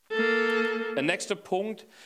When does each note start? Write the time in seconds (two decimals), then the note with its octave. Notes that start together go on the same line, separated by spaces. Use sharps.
0.11 A#3 A4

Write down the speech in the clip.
Der nächste Punkt,